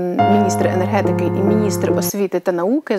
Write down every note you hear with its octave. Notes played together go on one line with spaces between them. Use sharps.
G#2 F5
G#2
F3
F3
F3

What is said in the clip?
міністр енергетики і міністр освіти та науки.